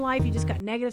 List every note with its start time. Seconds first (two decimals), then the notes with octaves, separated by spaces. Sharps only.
0.19 F2 C3 D#3
0.37 D#3